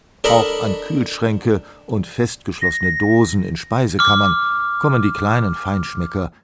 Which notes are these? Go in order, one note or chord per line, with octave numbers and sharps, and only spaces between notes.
D4 A4 A#4 D#5 B5
A#6
D6 F6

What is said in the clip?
Auch an Kühlschränke und festgeschlossene Dosen in Speisekammern kommen die kleinen Feinschmecker